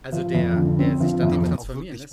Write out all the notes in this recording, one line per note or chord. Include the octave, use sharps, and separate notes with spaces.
F3
F2
D3
C4
F3
F2